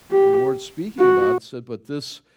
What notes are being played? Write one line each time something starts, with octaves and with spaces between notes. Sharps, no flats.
G4
F#4